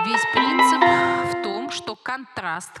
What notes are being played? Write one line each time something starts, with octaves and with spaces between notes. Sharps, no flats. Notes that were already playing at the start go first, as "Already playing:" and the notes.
Already playing: A4
A#5
C4 B5
B5
F4 A#5